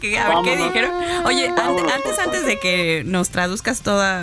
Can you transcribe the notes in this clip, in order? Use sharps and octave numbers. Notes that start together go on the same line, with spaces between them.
A#4
F#4
F4
C#5
D#5
C#5